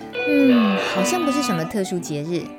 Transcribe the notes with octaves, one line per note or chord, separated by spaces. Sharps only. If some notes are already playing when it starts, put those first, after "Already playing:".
B4
B4 D5
A#4 D5
B3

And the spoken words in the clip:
嗯，好像不是什么特殊节日，